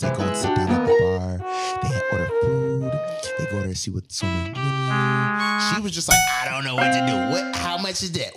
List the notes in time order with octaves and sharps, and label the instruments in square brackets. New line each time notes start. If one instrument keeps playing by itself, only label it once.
[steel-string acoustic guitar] C3 E3 G#3
G#3 E4 B4
D4 F#4 G4
D#2 A#3 B3
A#4 F#5 A#5
[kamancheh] F#4
C5
A#4
D#5
C5
[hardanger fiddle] E4
G4
[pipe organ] G#3
[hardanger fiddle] C#6
[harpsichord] F#5
[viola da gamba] C4 [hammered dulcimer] F5 G5